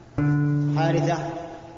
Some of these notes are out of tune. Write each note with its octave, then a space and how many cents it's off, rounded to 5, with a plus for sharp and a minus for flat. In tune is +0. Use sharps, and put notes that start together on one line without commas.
D3 -10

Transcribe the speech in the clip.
حارثة